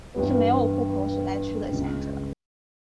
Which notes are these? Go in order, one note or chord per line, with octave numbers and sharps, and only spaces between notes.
G2 E3 G3 B3
C#2 C#3 G#3